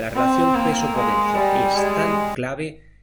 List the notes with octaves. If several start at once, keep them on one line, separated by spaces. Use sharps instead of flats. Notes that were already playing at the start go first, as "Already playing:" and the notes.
C4
A#3
G#3
G3
G#3